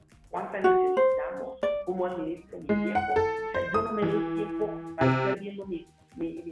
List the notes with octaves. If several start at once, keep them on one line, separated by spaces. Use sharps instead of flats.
F#4
C5
D5
G#3
F#5
A4
C5
D#6
E3
C3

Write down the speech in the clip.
¿Cuánta necesitamos? Cómo administro mi tiempo. O sea, yo no me doy tiempo para estar viendo mis,